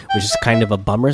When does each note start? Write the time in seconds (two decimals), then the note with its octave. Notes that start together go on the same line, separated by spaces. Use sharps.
0.10 G5
0.31 E5
0.53 E5